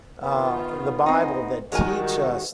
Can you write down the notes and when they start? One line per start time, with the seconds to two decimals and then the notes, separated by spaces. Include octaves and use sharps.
0.24 D#3 B3 F4
1.06 C4 D#4
1.72 D#3 G3 G#3 F#4 A#4 G#5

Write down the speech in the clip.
uh, the Bible that teach us